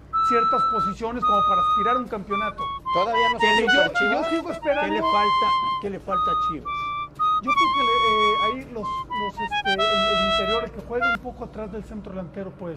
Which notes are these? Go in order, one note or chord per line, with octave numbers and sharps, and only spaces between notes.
E6
D#6
D6
C#6
C6
B5
A#5
F#5
F5
E5
E5
A#5
G5
G#5
A#5
C6
D#6
D6
D#6
D6
C#6
C6
C#6
C6
B5
A#5
G#5
G5
E5
F5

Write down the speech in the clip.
ciertas posiciones como para aspirar a un campeonato. Todavía no son yo- super chivas. yo sigo esperando. ¿Qué le falta, qué le falta a Chivas? Yo creo que le- eh, ahí los, los, este, el, el interior, el que juega un poco atrás del centro delantero puede